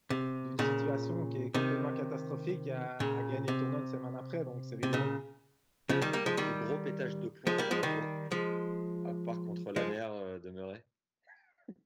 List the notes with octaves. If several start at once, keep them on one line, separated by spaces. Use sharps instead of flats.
C3
A#2 C#3
C3 D#3
A#2 C#3
C3
C3
A#2 C#3
C#3 F3
D#3 G3
G3 A#3
F3 G#3
D#3 G3
F3 G#3
G3 A#3
F3 G#3
D#3 G3
F3 G#3
F3 G#3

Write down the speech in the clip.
d'une situation qui est complètement catastrophique à, à gagner le tournoi une semaine après. Donc c'est rigolo. Ton plus gros pétage de plomb sur un cours, à part contre la mer euh, de Murray?